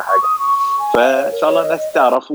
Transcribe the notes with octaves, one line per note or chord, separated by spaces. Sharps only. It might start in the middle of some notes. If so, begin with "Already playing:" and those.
C#6
D#6
C#6
C#6
G#5
F5
C#5
A#4
C#5
D#5
D#5
D#5